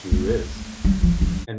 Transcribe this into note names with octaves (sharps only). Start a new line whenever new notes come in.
A3
G3
F3
E3